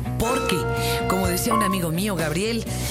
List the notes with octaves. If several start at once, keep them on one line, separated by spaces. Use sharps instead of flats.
A#4 E6
F5
C6 C#6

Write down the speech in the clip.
Porque, como decía un amigo mío, Gabriel,